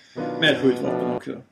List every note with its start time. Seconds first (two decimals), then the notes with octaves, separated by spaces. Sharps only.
0.16 B2 D#3 F#3 B3 D4 F4
0.84 B2 F3 A3 D4 F#4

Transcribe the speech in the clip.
Med skjutvapen också.